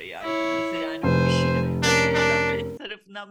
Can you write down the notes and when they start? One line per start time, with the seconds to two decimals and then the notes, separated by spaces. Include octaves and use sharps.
0.21 E4 C#5
1.03 F1 C5 G#5
1.83 C#4 D4 A#4
2.15 D4